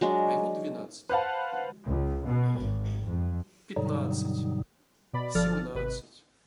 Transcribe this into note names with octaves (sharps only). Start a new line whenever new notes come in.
F#3 G#3 D4
B4 C5 F5 F#5 A5
C#2
B2
G#1
F2
G2 B2 D3 F#3 G3 D#4
B2 D5 B5
G1 F3 A4 D5 F6 A6
G#1 C3 B4